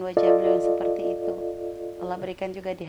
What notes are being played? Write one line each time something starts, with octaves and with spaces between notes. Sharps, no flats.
F4 A4 D5 D#5 F5